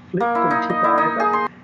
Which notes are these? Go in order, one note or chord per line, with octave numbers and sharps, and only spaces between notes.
A#3
E4
D#4
D#5
E4
D#4
G#4
C6